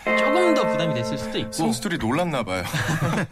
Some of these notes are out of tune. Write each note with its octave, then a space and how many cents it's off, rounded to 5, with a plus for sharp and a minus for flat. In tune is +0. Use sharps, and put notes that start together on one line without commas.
A3 +0 C5 +0 D#5 +0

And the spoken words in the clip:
조금 더 부담이 됐을 수도 있고 선수들이 놀랐나 봐요.